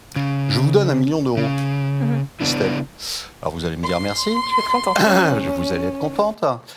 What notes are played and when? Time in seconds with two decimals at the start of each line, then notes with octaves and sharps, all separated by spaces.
0.16 C#3
1.37 C#3
2.41 C#3 B3 D4 E4
3.85 C6
5.07 C#4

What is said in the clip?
Je vous donne un million d'euros, mhm. Estelle. Alors vous allez me dire merci. Je vais être contente. vous allez être contente.